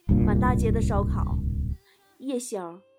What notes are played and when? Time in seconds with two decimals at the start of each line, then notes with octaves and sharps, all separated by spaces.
0.09 D1 C2 G2 A#2